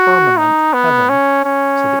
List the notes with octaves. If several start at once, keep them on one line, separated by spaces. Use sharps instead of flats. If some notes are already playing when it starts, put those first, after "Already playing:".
Already playing: F#4
D#4
B3
C#4
C#4